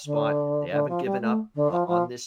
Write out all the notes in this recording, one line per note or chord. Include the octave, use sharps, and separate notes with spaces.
D3
D3
F3
G3
A3
D3
F3
F3